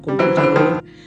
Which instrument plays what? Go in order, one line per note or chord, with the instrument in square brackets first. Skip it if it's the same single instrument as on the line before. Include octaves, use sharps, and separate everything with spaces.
[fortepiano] G3
[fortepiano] E3 F#3 [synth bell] C5
[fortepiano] D3 E3
[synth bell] C5
[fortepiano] D#3 F3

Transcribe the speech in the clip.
computador,